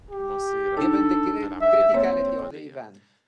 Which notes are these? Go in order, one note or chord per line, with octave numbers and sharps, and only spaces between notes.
G4
D4 D#4 A4
E5
A#3 C4 C#5